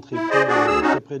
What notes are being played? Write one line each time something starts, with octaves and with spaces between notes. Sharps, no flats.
E4
G#4 C5 D5 D#5
D4 F#4 G#4 D5
D2 G#4 E6
C#4 D#4 F#4